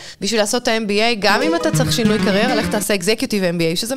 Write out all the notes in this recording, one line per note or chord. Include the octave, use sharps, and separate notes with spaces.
G#3
B4
D#5
D#3
G#6
G#3
F#3
C#7
D4
F3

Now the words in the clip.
בשביל לעשות את ה-MBA, גם אם אתה צריך שינוי קריירה, לך תעשה executive MBA, שזה